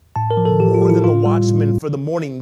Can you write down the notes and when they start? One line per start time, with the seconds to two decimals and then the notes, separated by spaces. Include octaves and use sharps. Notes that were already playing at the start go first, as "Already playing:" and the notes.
0.16 A2 A5
0.31 A#4
0.37 F3
0.45 A4
0.60 A2 G4
0.74 F4
0.82 F3
0.89 E4
1.04 A2 F4
1.26 G3
1.48 A2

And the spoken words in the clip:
More than the watchman for the morning.